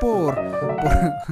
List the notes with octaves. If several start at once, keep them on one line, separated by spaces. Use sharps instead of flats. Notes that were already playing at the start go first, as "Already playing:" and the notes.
Already playing: D5
B2 G#3 B3
E5
F#2 D#5
D5
D3 F#3 A3
E5
F#5
F#2 F5